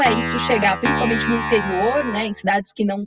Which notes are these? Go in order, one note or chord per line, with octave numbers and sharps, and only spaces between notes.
E2
D2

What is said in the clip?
é isso chegar principalmente no interior, né, em cidades que não